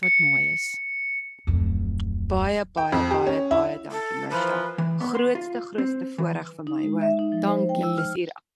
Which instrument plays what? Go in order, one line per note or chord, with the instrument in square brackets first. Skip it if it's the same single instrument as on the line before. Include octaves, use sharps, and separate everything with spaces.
[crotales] C#7
[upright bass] D1 F2
[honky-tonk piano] G5
F2
G4
C#4
E4
[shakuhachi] A4
[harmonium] E3 E4 A#4 [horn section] F3 [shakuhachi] B4
[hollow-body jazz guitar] E3
B3
C6
F4
C4
E3
[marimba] D#4
G#3
E5
D#4
F3
C5
G5
E6
F6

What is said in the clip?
wat mooi is. Baie baie baie baie dankie Misha. Grootste grootste voorreg vir my, hoor. En 'n Dankie. plesier.